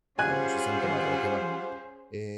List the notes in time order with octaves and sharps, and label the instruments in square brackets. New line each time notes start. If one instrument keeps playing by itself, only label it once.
[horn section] G3 F4 F#5 [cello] C#4 G#4 [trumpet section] C5 [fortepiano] G#5 F#6